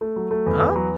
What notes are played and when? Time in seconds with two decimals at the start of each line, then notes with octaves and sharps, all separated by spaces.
0.01 A3
0.16 F#3
0.31 A3
0.46 E2
0.60 E2
0.76 F#3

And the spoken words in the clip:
hein,